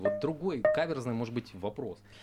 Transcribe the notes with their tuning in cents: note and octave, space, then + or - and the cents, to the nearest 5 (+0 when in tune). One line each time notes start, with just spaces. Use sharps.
D#5 -45
D#5 -20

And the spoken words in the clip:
вот другой каверзный может быть вопрос.